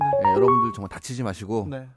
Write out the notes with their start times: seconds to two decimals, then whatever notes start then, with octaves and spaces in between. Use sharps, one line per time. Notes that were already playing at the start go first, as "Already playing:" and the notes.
0.01 G#5
0.13 C#5
0.25 A#5
0.36 G4
0.48 C#6